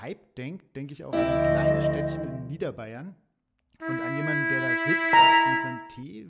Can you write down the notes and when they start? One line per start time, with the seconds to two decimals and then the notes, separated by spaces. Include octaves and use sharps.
1.13 D2 F3 E4 G4 D#5
3.82 E4
5.13 A#5